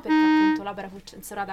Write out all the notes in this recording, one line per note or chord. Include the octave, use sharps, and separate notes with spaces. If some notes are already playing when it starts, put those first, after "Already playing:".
D#4